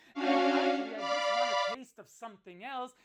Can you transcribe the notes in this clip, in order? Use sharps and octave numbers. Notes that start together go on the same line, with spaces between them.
C#4 D4 F#4 F5
D5 F5 B5 D6